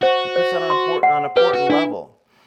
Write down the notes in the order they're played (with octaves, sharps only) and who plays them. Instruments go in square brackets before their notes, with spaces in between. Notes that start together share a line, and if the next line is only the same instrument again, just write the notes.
[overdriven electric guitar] F#4 [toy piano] C5
[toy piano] C5
C6
F#5
[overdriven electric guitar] G4 [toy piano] B4
[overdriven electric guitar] F#4
[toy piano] D4 [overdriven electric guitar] E4